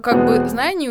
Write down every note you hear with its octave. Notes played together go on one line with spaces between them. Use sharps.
E2 B2 G#3 B3 C4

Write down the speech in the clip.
как бы знаний